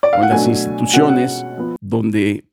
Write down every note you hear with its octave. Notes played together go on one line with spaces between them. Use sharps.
D5
F5
F#5
B2 F#3 A3 D4 G#5
B2 G#3 C#4 F#5
F#5
F3 B3